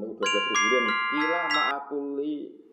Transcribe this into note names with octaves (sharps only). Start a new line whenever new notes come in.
C6 F6 G#6 D7 F7
D6 G#6 C7 F7
C6 F6 B6
A5 E6 G#6 B6
E6 G#6 B6 F7